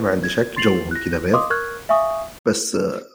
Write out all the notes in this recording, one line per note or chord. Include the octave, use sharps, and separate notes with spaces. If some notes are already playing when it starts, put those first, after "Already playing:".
G#6
C6 A6 C7 F7 F#7
F#6 A#6
D#5 F5 C6 D6 D#6
A#4 C#6 F6 F#6 G#6
E5 F5 G#5 C#6 D#6